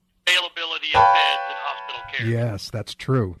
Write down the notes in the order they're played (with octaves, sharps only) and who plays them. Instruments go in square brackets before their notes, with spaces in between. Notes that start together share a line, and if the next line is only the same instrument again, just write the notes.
[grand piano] B4 C#5 F5 G5 A5 B5